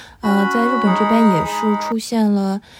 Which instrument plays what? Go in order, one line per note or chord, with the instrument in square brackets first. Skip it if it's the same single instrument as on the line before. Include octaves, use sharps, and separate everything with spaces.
[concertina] C#4 F#4 B5
G#3 D#4 G#4
G#3 D#4 G#4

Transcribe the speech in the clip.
呃，在日本这边也是出现了